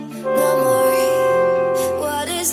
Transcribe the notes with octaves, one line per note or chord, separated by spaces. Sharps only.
F#4 G4 C5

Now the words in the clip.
no more. What is